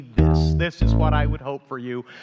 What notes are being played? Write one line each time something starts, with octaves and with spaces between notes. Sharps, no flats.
D#2
A1